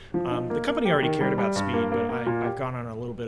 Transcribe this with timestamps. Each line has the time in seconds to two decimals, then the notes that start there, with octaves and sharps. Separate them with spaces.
0.14 F3
0.31 D#4
0.50 A#3
0.68 A#3
0.85 G4
1.03 D#3
1.21 G3
1.38 G3
1.56 G2
1.74 A#3
1.92 A#3
2.09 A#3
2.26 A#2
2.45 G4